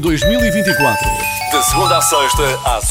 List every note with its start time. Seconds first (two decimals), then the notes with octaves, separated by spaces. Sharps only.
0.22 D5
0.41 A6
0.68 G6
0.80 A5
1.00 E7
1.23 D#7
1.41 F#5
1.54 D6
1.73 G#5
1.86 E6
2.13 B5